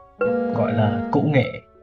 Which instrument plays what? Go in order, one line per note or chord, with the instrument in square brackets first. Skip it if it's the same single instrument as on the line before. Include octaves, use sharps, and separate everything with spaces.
[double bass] G#3 A#3 [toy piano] B4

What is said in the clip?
gọi là cũ nghệ